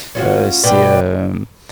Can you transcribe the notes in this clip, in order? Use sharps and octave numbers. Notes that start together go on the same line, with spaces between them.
C#4 F4 F#4
B2 E4 B4 D5 G5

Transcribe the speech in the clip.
euh, c'est. Euh,